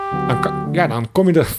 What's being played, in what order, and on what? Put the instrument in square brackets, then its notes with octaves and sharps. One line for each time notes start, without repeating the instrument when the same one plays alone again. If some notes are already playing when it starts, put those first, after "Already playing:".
Already playing: [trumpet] G4
[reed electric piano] D2 D3 F#3 B3 F#4
D3 A3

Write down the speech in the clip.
dan, ja, dan kom je er...